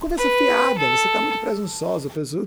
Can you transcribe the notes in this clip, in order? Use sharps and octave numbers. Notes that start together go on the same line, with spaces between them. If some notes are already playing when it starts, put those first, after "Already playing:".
B4
A4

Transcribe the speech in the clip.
Conversa fiada, você tá muito presunçosa. Pessoa.